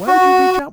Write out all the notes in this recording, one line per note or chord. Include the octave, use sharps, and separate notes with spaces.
F#4